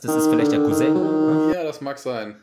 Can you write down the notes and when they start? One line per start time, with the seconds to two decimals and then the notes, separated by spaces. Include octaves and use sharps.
0.07 D#3
0.39 D3
0.70 D#3
0.95 F#3
1.02 D#3